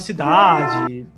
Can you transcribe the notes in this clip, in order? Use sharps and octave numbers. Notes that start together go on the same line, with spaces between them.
D4
D#4
E4
F4 F#4
A4
E4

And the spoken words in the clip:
cidade.